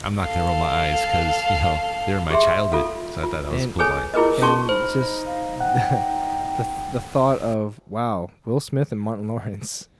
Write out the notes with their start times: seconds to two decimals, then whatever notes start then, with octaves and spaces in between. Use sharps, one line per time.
0.21 A4 F5
2.30 G4 G#4 E5 C6
2.72 F4 A4 F5
3.23 F4
3.79 G#4 A4 B4 C#5 G#5
4.14 E4 F4 G#4 A#4 B4 D#5
4.42 C#4 G#4 A5 C6 C#6
4.69 D#4 C5 B5
5.26 F5
5.60 F#5 G5